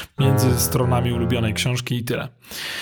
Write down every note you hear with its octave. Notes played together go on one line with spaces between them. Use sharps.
G#2
E2
F2
F2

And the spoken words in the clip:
między stronami ulubionej książki i tyle.